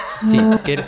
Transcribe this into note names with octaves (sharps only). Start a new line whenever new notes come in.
A3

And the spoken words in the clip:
sí. que era-